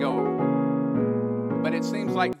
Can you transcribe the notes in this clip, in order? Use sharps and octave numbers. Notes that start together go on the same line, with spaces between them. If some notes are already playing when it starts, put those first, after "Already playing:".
Already playing: E3 A#3 C#4
F#4
G#4
F#4
C#3 E3 A#3 C#4 G#4
A#2 G#3 B3
E3 A#3 C#4
B2 F#3 B3